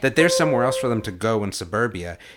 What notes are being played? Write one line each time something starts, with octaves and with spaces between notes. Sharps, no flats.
C5